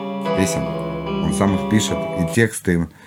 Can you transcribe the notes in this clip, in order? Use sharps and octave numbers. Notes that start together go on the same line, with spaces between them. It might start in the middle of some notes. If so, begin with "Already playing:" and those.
Already playing: C#3 G3
E3 G#4 B4
C#2
G3
C#3
E3